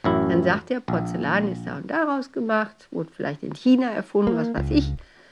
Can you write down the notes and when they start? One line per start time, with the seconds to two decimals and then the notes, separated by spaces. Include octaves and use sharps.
0.04 A1 F#2 E4
0.88 A#1
4.27 A#3
4.58 C#2